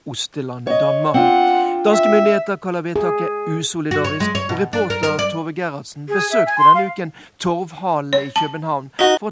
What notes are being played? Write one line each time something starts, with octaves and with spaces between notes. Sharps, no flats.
C#5 D#5
C4 D4 F4 F#5
E5
G#4
F#4
C#5
G#3
C#5
B2
D4
A#4
A#4
D5
G#4
E5
G#5
C6
F5
C#5
A5
D#4 F#4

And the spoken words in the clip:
ostelandet Danmark. Danske myndigheter kaller vedtaket usolidarisk, og reporter Tove Gerhardsen besøkte denne uken Torvhallen i København for